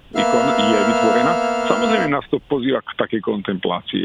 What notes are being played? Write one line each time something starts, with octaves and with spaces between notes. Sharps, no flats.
A#3 B3 E5 F5 F6